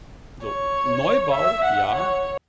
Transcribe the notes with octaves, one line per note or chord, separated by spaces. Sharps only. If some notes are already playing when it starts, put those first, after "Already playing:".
C#5
E5
F#5
C#5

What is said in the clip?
So, Neubau, ja,